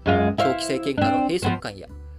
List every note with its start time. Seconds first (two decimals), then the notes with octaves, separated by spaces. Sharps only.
0.06 F#2 G#3 F4
0.38 E4 C5 F5
0.98 C4 D4
1.42 F3 B3 C4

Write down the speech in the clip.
長期政権下の閉塞感や